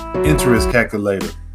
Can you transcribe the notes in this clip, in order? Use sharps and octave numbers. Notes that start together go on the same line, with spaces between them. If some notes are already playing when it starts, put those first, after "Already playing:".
Already playing: E4
F#3
F#3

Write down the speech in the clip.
interest calculator,